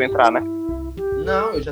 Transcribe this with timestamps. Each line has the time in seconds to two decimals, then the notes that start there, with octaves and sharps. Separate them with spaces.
0.02 G4
0.21 E4
0.97 G4
1.25 A4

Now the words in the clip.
entrar, né? Não, eu já